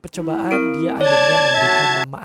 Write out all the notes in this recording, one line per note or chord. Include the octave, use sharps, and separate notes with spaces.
E4
C4 A#4 D7
C#5 D5 A5 G#6
F#4 E5